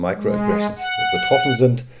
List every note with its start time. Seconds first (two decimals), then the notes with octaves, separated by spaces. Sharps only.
0.15 G#3
0.78 F#5